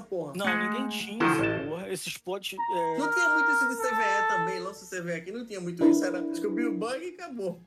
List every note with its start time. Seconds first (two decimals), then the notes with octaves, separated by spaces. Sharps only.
0.44 G#3 A3 F#5
1.20 D3 D#3 F3 E4 F#4 A4
1.39 A1 A5
2.59 A#5
3.03 A#4
3.80 A4
5.81 D4 E4 A#4 B4